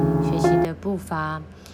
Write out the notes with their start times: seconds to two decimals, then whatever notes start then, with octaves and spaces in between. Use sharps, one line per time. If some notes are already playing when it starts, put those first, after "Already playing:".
Already playing: D2 C#3 E3
0.44 F4